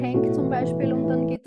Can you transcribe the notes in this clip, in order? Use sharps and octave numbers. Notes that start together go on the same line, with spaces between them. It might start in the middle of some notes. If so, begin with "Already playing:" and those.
Already playing: B2
A2 F#4 A4
E3
E3
A2
E3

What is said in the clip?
hängt zum Beispiel und dann geht